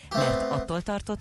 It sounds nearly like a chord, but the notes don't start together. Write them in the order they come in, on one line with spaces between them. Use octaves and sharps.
G4 A3 C4 B3